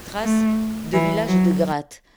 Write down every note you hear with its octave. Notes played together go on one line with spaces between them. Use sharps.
A3
E3
F#3